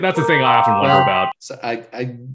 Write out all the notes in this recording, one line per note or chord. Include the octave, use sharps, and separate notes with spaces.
A#4 A#5 D6 G6
F5 G5 A#5 C6 D6 E6
D6
G5 C6 G6 B6 F7 F#7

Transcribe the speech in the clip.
that's a thing i often wonder Well, about So I, I